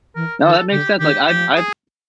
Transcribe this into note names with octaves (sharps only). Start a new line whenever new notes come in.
E3 A#4
D#3 A4
D3 G4
D#3 G4
F3 G4
G#4